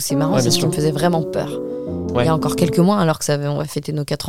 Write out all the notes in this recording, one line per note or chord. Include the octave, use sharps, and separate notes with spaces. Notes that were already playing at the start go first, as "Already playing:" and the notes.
C#4
F3
F3
F#3
F#3
F#3
F#3
D3
B3
B3
F2
A3
C4
A3
A3